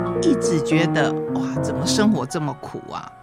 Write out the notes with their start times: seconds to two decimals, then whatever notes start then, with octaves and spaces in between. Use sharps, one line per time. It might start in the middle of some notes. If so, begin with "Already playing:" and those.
Already playing: A#1 F#3
0.15 A#3
0.44 A#3
0.71 D#3
0.99 A#3
1.28 C3
1.56 F#1
1.84 C3